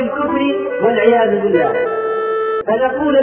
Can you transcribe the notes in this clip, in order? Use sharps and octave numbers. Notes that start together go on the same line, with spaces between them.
D4
E4
G4
B4
B4
A4
B4
A4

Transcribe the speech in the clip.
الكفر والعياذ بالله. فنقول